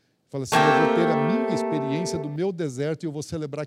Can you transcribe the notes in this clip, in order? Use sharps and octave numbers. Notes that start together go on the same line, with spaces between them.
A3 A#3 C4 G4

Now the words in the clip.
Fala assim: eu vou ter a minha experiência do meu deserto e eu vou celebrar